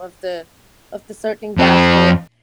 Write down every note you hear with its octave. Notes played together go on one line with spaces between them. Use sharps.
F2 C4